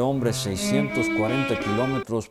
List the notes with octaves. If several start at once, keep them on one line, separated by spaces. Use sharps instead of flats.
C3
G#3
E4
C#4
G4